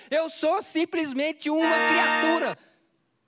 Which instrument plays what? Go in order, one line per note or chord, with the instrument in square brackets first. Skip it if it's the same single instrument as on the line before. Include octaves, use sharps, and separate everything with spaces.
[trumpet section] A#3 D#4 F4 A#4 A5 A#5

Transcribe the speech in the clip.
Eu sou simplesmente uma criatura.